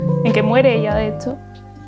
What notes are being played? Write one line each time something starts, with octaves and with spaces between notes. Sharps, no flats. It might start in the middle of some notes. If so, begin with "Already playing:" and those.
Already playing: D2 D3 F3 C5
B4
C5
D#3 D5